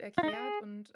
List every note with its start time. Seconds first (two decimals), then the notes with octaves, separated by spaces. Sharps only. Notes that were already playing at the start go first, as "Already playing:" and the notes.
0.18 F4
0.23 D#4
0.28 D#5
0.33 G#4